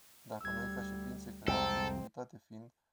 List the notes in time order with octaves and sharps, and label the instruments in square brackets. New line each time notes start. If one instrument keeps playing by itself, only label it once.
[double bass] D2 G3 [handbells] E6 G#6
[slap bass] C2 F2 [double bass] G#3 C4 [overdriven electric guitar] A4 [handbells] G5 A#5